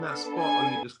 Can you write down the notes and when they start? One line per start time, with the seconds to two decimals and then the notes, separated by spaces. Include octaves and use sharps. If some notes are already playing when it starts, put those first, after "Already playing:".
Already playing: B3 D4 A4
0.39 G#5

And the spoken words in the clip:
that spot or are you just